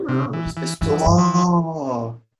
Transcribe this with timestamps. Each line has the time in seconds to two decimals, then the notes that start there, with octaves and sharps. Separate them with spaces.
0.09 C3
0.33 E3
0.45 F#2
0.57 E3
0.81 G2 E3
1.06 G2
1.18 E3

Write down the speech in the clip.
não, hoje as pessoas. Oh.